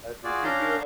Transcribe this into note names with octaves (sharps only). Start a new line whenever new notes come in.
F4 F#4 G#4 D5
C#4 D4 F5 A#5 G6